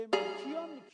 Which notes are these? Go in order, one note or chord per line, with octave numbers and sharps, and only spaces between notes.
G3 G#4 A#5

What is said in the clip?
کیا